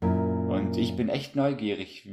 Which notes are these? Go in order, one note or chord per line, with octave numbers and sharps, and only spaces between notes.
F#2 A#2 E4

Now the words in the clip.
Und ich bin echt neugierig,